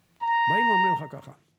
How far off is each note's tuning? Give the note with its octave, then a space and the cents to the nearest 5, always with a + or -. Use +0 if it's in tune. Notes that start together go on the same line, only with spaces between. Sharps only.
A#5 -5